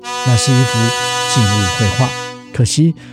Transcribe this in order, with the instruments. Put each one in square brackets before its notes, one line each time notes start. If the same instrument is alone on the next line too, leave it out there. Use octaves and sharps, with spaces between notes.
[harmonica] B3 B4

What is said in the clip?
那是一幅静物绘画，可惜